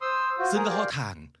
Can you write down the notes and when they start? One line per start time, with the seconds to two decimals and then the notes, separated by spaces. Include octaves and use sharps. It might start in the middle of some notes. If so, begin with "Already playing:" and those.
0.01 C5 C6 D#6 E6
0.38 F4 F#4 C5
0.55 G#4 A#4 D#6
0.69 G4 C5 D5 F5